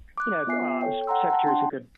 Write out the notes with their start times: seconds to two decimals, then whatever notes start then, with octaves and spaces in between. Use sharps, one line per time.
0.18 D6 F#6
0.47 B3 F4 E5 G#5 C7
0.81 A4 C#5 G5
1.07 F#5 G5 A#5 C6 E6
1.30 F#5 A5
1.46 D4 G5 A5 C6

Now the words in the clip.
you know uh, secretaries who could